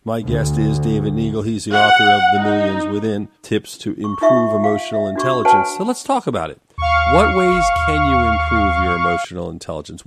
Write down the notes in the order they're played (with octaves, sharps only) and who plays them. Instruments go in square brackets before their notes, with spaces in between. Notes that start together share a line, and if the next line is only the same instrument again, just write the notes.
[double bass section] D2
[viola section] F#5
D#4
[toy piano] C#6
D#4 F4 E5 C#6
F5
E5
D4 F#4 C#6
B4 C#5 F#5 G#5 A5
[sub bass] D#2 [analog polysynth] F5 C#6
[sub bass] G1
D#2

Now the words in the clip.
My guest is David Neagle. He's the author of The Millions Within Tips to Improve Emotional Intelligence. So let's talk about it. What ways can you improve your emotional intelligence?